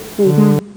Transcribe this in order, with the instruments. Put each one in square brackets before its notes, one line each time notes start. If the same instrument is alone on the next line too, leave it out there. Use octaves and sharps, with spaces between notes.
[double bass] D3